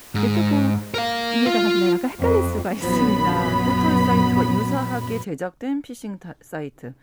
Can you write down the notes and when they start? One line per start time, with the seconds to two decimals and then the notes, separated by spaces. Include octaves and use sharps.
0.15 G#2
0.94 A#4 F5
1.46 F4
2.19 F2
2.82 A#1 F#2 B3 B5